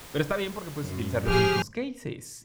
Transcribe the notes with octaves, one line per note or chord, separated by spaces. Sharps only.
F#2
F3 G4 G#4 F6 C7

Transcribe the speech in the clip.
Pero está bien porque puedes utilizar los mismos cases.